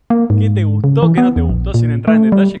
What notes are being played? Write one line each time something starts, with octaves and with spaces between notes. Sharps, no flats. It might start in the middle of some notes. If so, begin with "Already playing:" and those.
A#3
G#2
C#3
E3
B3
E2
A#1
A#2
A3
G3